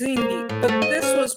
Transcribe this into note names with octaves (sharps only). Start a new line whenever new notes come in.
A#3
A2
A3
D#5
C#4